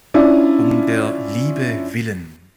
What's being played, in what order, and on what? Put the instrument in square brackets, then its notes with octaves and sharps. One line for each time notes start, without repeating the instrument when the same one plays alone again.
[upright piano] C#4 D4 E4 F4 D5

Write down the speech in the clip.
Um der Liebe willen.